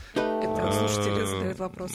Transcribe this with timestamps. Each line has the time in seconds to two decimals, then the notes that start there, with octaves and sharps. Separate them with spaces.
0.16 A3 D#4 G4 B4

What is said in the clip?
Это слушатели э, задают вопрос.